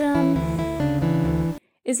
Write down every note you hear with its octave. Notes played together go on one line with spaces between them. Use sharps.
E3 E4
D2 E4
D2 E4
C#3 D4
E3 D4
D2